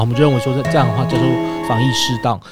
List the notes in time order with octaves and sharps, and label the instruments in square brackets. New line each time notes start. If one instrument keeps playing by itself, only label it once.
[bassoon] C#4 [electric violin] C#5
[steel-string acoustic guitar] E3 [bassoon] G#3 [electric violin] C#5 [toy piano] E5
[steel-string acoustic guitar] C4 D4 [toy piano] E4 E5
[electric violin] A#5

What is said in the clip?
我们就认为说，这这样的话叫做防疫适当。